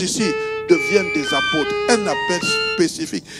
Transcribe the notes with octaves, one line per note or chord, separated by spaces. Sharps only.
A4
G#4 D7
D6 G6
G#4
A#5
A4 F6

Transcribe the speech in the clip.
ici deviennent des apôtres. Un appel spécifique.